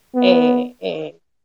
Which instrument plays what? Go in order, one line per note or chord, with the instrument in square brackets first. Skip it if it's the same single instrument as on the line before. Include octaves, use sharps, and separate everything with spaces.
[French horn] B3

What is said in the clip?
eh, eh,